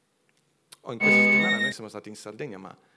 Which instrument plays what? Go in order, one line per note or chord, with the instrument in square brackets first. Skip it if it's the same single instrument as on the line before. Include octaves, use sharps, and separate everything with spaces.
[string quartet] G#3 B3 G4 [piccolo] C#7
[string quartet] A#6